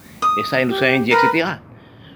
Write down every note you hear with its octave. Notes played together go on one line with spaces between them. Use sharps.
D#6
G4
A#4 B4 A#5